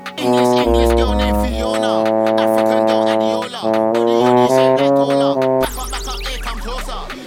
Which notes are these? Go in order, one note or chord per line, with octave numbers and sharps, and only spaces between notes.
B2
A#2
G#2
A2
A2
A#2
B2
C3
C#3
C#3
C3